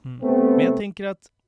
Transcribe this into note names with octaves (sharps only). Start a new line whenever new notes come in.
C3 A3 B3 C4